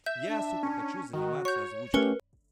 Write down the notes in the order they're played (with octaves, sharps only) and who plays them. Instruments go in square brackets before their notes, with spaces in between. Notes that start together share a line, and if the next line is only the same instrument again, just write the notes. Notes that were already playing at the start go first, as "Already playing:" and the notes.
[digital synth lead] E5 [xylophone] G6
[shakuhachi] D4
[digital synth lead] C#4
[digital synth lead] D#3 [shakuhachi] F#4
[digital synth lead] C#5 [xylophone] C#6 G6
[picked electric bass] A3 C#4 [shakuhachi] G4 [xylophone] A#4 B4 C#7